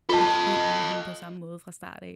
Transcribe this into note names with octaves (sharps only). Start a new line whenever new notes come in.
F4 A4 D#5 A5